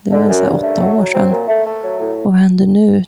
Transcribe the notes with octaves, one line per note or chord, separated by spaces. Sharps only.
D3
F#2
G2
A3
F#3
F#3
C4
A#2
A3
A3
F#3
A2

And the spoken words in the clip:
Det var ju så här åtta år sedan. Och vad händer nu?